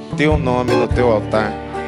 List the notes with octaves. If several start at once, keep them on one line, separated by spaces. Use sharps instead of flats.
E3
A#2 D4 F#4 C5 G#5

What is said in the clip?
teu nome, no teu altar.